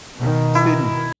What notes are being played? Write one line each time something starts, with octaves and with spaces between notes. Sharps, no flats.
B2 D#3
E4